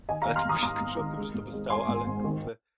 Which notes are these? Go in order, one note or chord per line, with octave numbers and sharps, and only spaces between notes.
D#3 D#5 G#5
F5 A#5
D#3
C6 F6
G#1 A#5 D#6
G#1 A#5 D#6
G#1
D#3
G#3
G#1
G#3
G#3 G#5 C6
G#2
G#1
D#3